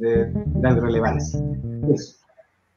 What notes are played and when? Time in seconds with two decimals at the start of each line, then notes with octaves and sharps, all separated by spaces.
0.15 F1 G3
0.35 G#3
0.45 D#2 D3
0.55 G3
0.70 F3
0.74 F1 D#3
0.94 D#3
1.04 D#2 D3
1.15 D3
1.34 C2 D3
1.63 A#2
1.83 D3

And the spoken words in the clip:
de gran relevancia. Eso.